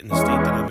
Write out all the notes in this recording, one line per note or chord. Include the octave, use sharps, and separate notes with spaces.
E2 E3 G#3 C#4 C#6